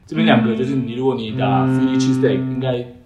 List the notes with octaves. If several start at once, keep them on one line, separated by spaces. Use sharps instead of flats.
A3
C3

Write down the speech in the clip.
这边两个就是你如果你打 Philly cheese steak，应该。